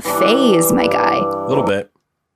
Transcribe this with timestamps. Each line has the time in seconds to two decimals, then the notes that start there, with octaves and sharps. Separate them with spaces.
0.05 E3 G3 D4
0.79 G2 G3 E4
1.52 C3 E3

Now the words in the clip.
phase, my guy. A little bit.